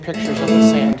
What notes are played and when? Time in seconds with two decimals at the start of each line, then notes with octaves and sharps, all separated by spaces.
0.14 A3
0.25 C#3
0.36 E3
0.48 A3